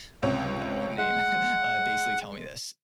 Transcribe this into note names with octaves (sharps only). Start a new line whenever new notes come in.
C#2 C3 C#5
G#3 F#5